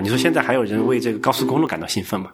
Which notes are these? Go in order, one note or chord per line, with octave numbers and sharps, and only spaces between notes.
C4 E4 G4
C4 E4 G4
C4 E4 G4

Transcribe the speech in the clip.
你说现在还有人为这个高速公路感到兴奋吗？